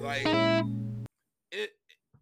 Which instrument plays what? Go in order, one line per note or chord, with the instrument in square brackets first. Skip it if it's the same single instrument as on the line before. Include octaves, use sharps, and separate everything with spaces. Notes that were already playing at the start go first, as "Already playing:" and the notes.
Already playing: [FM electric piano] A#2 A#3 G#4
[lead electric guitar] D#4
[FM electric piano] A#2 G#3 C#4 [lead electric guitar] E4